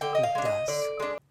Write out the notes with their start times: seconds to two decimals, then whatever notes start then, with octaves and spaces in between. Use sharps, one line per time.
0.01 D3 G5
0.15 D#5
0.23 F5
0.35 G#3 D4
0.45 D#5
0.68 D3 D5
1.00 G#3 D4